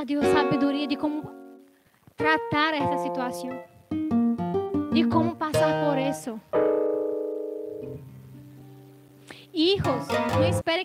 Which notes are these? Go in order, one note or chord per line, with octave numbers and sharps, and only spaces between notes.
A#3 C#4 F#4
A#4
F3
E5
D#4
A#3
F3
G4
D4
A#3
A#2
D#3
D#4 G#4 A4 B4 D5 D#5
C#3 E3
A#3 B3 D#5
F2 G#2 E3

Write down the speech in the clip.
a Deus sabedoria de como tratar esta situação, de como passar por isso. Hijos, não espere